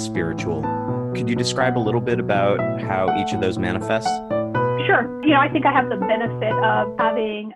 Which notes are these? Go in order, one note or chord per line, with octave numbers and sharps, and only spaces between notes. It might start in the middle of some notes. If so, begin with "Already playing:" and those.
Already playing: A2
E3
A2
B3 A5
B2
F#3
B2
B3 F#5
B2
F#3
B2
A2 E5
A3
A3 F#5
A2
A2
A3
A3 F#5
A2 D5
B2 B4
B3
B3
B2
B2
B3
B3 A4
B2
B2 B4
A3 B4
A3 D5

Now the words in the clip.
spiritual. Could you describe a little bit about how each of those manifests? Sure. You know, I think I have the benefit of having